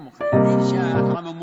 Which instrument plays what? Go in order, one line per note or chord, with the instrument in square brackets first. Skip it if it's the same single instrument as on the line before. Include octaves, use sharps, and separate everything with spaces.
[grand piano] D5
C3 G3 A#3 D#5
C3 G3 A#3